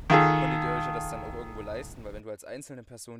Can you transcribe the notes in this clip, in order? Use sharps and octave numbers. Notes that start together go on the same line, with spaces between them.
D#3 F4 G#4 A4